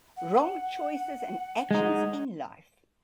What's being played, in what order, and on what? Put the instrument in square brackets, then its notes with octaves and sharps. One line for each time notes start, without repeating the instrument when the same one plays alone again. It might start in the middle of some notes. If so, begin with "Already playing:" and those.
[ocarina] F#5
[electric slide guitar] G#3 D#4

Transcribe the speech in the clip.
wrong choices and actions in life